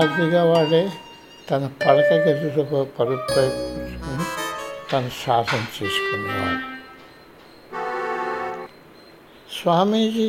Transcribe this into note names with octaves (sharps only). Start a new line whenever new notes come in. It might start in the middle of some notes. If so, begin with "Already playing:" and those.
D#4
A#5
D5
D#5 D6
B1 C#5 G#5
E3
D#3 E4 C5
A4 D#5
C#5
G4
C4
F3 B3 F#4 G4 A4